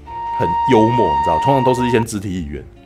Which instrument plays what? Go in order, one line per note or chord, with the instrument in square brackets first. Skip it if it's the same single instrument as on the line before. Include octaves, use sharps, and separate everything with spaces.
[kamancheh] A#5